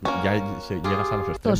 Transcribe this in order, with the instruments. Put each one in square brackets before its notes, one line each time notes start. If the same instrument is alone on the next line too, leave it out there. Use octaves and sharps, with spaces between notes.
[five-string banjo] A#3 C#4 [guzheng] F#4
[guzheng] F4 G#4 [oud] G4 [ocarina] D6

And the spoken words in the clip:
ya se- llegas a los extremos.